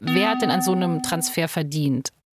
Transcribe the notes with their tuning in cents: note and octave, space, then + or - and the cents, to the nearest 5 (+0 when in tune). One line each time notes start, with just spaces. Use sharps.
B3 +40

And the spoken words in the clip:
Wer hat denn an so einem Transfer verdient?